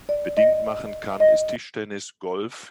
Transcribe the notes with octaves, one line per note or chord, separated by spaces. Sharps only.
D5
D#5
D#5